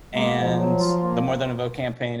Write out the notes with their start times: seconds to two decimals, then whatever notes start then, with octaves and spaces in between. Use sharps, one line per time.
0.14 G#3 A#3
0.35 G#2 F3
0.57 F#3
0.78 F4
1.01 A#3